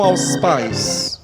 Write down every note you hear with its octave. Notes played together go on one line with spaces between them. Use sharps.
C#3 E3 B3 C#4 G6 A#6
A4 C5 F5 F#5
G#2 C#3 G3 F4 A5
F3 C4 F5